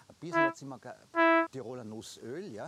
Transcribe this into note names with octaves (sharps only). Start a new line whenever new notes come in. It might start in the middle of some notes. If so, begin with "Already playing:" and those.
E4
E4